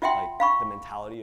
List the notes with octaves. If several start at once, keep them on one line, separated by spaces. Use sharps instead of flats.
F4 F#4 E5 F#5 G5 C6
F5 B5 C#6